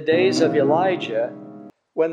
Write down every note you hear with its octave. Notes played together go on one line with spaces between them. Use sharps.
B2 D#3
D#3
C#3 E3
C#3 E3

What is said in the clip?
days of Elijah when